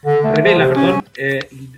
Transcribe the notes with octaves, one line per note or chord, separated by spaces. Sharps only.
D3
A3
F3
C3
C#4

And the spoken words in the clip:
revela, perdón, eh,